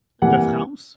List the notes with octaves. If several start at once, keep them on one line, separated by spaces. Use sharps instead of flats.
C3 E3 G3 A#3 F#5